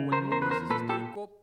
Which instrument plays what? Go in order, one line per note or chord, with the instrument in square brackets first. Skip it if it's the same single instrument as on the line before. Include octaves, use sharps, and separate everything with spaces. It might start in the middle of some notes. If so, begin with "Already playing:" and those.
Already playing: [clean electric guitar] C#3
A#4 C5
E2 A#4 C5
B4
A#4 C5
A#2 A4 B4
G4 A4